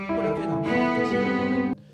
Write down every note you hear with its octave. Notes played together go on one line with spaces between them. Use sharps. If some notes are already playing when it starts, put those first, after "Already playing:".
Already playing: G3
E4
A4
E3
E4
B3 E4
E4
A3
G3 B3
C4
C4
C4